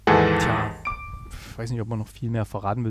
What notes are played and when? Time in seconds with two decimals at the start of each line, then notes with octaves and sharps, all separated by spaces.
0.07 D#2 G#2 E3 G#4 A4 F#5
0.85 D6 D7